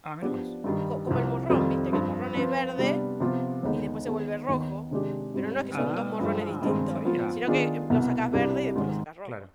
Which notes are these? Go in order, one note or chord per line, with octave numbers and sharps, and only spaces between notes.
F3 B3 D4 G4 D5
G2 D#3 G3
C2 C3 F3
F2 D#3 G3 C4 F4
G2 F3 C4
F3 C4 F4 B4
C3 G3 B3 D4
C3 F3 B3 F4
D#2 D3 G#3 B3 D#4
D#3 B3 D#4 G#4
D#2 D#3 B3
C3 D#3 G#3 D4 G4
G#2 G3 C4
B2 B3 D#4 B4 D5
G2 F3 G#3
G2 D#3 G#3 C4
F3 B3 F4
D#3 B3 D4 F4 G#4
C2 B2 B3
C2 C3 G3 D4 G4
G#2 D#3 G#3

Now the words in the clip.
Ah, mira como el morrón, viste que el morrón es verde y después se vuelve rojo. Pero no es que son dos morrones ah, distintos, sino que em, lo sacás verde y después lo sacás rojo.